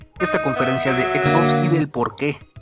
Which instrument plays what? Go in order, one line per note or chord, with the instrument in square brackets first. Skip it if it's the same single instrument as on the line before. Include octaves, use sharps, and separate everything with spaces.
[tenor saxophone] D#4
[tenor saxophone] B3 [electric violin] E5
[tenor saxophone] F#3
[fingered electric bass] D3 [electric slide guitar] A#3